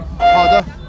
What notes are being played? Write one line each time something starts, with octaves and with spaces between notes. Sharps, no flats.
F5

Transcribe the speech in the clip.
好的，